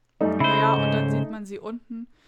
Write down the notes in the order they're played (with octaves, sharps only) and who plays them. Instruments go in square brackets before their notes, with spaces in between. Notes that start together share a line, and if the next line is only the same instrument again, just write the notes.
[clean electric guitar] F#2 G3 [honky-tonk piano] A3 D#4
[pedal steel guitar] C#3 C5 [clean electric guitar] E4
[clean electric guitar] G#2 C#4